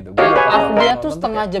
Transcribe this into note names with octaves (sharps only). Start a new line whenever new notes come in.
F#4 G4 C#5 D#5 F5
G#4 B4 C#5 G#5
C#4 G#4 D#5 A#5
A#4 E5 C6